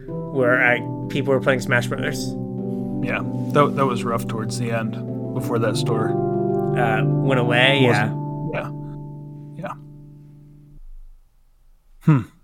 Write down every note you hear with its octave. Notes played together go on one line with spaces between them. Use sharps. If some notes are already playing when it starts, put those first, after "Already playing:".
Already playing: C3
E3 E4
C3 D4
B2
G3
G3
B2
C3 C4
G3
G3 B3
C3 D4
B2 C4
G3 B3
G3
B2
B2
A3
A3 C4
E4
B2 D4
D3 F4
G4
G3 F4
E4
G3 F4
G4
D3 G4
C4
D3 D4
D4
A3 E4
D4
A3 E4
D3